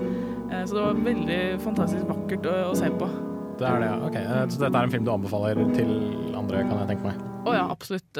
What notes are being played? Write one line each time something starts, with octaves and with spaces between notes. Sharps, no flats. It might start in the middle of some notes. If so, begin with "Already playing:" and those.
Already playing: C2 A#2 F#3 B3
D#2 D3 G3
G2 E3 G#3
F#2 C#3 F3 G#3 B3
A#2 F3 A3
E2 C#3 F#3
E2 C3 D#3 G#3 B3
E2 B2 G3
F#2 C#3 F3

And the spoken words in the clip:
Eh, Så det var veldig fantastisk vakkert å, å se på. Det er det, ja. Ok, eh, Mm. Så dette er en film du anbefaler til andre, kan jeg tenke meg? Å ja, absolutt.